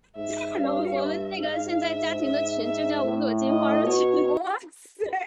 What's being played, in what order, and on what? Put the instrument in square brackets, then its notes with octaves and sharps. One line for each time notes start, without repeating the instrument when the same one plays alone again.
[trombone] G#2 [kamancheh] E5
[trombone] G2 [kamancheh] F5
[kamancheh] E5
[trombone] G#2 [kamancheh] F5
[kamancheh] E5
[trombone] G#2 [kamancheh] E5
[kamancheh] E5
[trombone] A2
[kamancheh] D#5
[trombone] B2 [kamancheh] C#5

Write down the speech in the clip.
我我们那个现在家庭的群就叫五朵金花的群。哇塞，